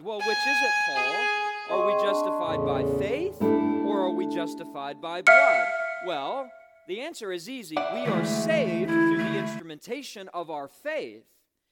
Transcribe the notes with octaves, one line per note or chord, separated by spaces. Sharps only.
G#5
G#4
C4 G#4 D#5 C6 C#6
D4
E2 A2 C#3
A3 D4 E4 G4 A4
E5 F5 F6 C#7
D5 E5 F#5
D2 E3 G#3 A3
E4
A3